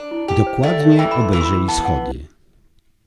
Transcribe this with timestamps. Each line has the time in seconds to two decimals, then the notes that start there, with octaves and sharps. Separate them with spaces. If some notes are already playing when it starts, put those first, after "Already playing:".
Already playing: D4
0.11 E4
0.28 G4
0.46 C5
0.63 A3 D5
0.81 E5
0.99 E3 G5
1.11 B5
1.21 C6
1.33 E3
1.41 C6
1.45 B5
1.68 B3 A5
1.85 F#5